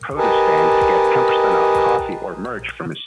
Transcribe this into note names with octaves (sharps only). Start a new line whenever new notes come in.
G4 A#4 B4 D#5 G#5 A5